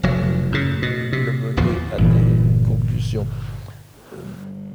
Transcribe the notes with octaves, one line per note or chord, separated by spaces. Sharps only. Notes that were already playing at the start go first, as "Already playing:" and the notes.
F1 F#3
F#2 C#3
B2
C3
D1 E2 F3
G1 A#2 E3